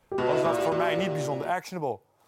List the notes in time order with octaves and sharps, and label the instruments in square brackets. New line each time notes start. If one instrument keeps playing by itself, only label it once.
[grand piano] G4
[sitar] B2 [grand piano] F#4
[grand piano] E4
[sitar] A#2 [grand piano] F#4
[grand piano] G4
[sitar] A#2 [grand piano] F#4
[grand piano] G4